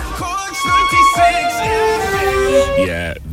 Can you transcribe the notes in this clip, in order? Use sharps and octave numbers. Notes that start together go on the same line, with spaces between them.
C#6
F5
A4
G4
C#5